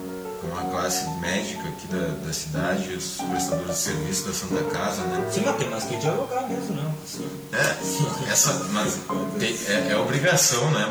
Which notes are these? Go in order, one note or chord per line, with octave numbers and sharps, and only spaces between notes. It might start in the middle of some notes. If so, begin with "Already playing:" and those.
Already playing: F#2 F#3 A#3
A#4
A4
G4
F#2 F#3 A#3 F#5
G5
F#5
A5
F#2 F#3 A3 A#5
A5
F#2 F#3 A3
F#2 D3 F#3
F#2 D3 F#3 G5
F#5
G5
D5
D5
G2 D3 G3 A#3
G2 D3 G3 A#3 A#4
A#4
A4
F#4
F#4
A2 G3 A#3 G4
G4
A4
C5
A2 G3 A#3 G5
A5
G5
F#2 D3 G3 A#3
F#2 D3 G3 A#3
F#2 D#3 G3 A#3 A#5
A#5
A5
A#5
F#2 D#3 G3 A#3 D#6
D#6
D6
F#2 D3 A3 C6
F#2 D3 A3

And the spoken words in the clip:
com a classe médica aqui da, da cidade, os prestadores de serviço da Santa Casa. Né? Sim, mas tem mais que dialogar mesmo, não. É, essa, mas é, tem, é, é, obrigação, né?